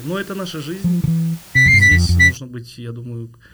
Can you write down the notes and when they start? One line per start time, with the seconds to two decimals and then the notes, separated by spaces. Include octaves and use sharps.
0.84 F3
1.04 D3
1.07 E3
1.55 C3 B6
1.65 F2 C7
1.73 G2
1.81 B6
1.91 F2
2.09 F2
2.20 B6